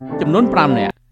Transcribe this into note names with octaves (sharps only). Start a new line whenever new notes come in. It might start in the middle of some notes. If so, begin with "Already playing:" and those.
Already playing: C3
D#3 A3 D4 A4
G3
C4 G4
G3
A#3 F4 A#4